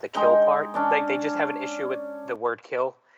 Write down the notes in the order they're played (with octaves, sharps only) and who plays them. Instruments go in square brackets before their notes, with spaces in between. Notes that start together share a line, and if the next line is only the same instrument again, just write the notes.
[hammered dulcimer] G#3 D#4 G5
C#4 D4 D6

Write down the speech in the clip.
the kill part. Like they just have an issue with the word kill,